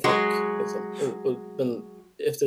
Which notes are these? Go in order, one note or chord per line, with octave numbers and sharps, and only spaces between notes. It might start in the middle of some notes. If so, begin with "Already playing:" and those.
F#3 G#3 F#4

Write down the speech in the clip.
folk. Liksom. Och, och, men efter